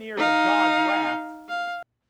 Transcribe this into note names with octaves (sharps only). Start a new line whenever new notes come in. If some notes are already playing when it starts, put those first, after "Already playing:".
D#4 F5
F5